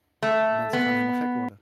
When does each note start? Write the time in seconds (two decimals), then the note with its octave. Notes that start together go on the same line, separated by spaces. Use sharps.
0.23 A3
0.73 B3